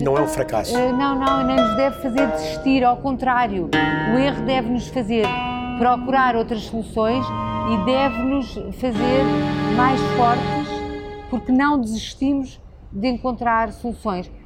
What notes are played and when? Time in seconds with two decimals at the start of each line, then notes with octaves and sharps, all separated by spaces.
0.16 D#4
0.75 B4
1.27 E5
1.58 E5
2.18 D#3
3.73 D#3
5.24 B3
7.07 A2 D#4 C6
7.90 E5
8.95 G#2 D3 F#3 D4 G#4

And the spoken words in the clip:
Não é um fracasso. Não, não, nem nos deve fazer desistir, ao contrário. O erro deve nos fazer procurar outras soluções e deve nos fazer mais fortes, porque não desistimos de encontrar soluções.